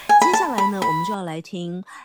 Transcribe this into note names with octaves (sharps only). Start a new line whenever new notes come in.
G#5
B5
A5
B5
B5